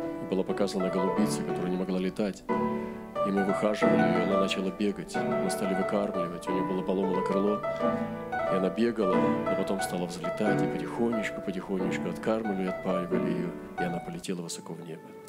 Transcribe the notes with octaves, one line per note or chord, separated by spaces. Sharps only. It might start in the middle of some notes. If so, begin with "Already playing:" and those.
Already playing: E3 D4 E4
F#4
E5
D5
B4
A4
D3 F#3 A3 D4 F#4
F#4
A2 F#3 A3 B4
D5
F#5
E5
A2 E3 A3 D4 E5
F#5
E5
D5
B2 F#3 A3 F#5
E5
F#5
E5
F#5
E5
D5
E3 D4 B4
A4
B4
D5
D5
E5
A2 E3 B3 D5
F#5
E5
D5
D5
A2 E3 A3 D4 B4
E5
F#5
E5
D3 F#3 B3 F#5
E5
A2 E3 A3 D4
F#5
E5
D5
B2 F#3 A3 D4
F#5